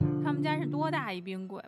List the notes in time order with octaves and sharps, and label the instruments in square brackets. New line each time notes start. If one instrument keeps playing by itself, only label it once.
[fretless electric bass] B2 D3 F3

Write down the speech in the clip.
他们家是多大一冰柜？